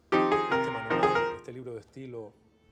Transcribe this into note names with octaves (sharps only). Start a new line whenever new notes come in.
F3 C4 D#4 G4
G#4
C3 A#4
F3 C4 D#4 A#4
G#4
A#4